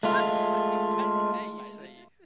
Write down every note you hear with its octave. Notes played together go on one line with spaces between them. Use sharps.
G#3 A3 F4